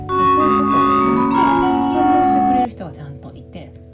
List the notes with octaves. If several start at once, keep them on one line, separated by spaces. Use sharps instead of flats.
C#4 F#4 C#6
G#3 D#6
C#6
C#4 F#4
D#6
A#3
B5
C#4 F4 A#5
G#5
A#3 F#5
C#4 F4
G#3